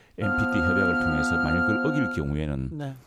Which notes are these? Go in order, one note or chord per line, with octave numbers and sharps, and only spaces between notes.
F3 B3 F6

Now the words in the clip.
NPT 협약을 통해서 만일 그걸 어길 경우에는 네.